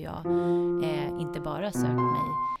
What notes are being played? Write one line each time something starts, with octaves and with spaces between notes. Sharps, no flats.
F3
B2
C6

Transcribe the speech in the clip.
jag eh, inte bara sökt mig